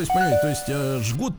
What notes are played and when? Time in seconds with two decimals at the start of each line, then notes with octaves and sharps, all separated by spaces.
0.10 F#5
0.21 F#6
0.32 D5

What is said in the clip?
есть, понимаете, то есть э, жгут